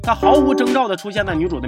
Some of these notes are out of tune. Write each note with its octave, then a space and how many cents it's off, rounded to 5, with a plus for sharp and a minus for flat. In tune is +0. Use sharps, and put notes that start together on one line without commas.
D4 -10 G4 -40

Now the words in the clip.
他毫毫无征兆的出现在女主的。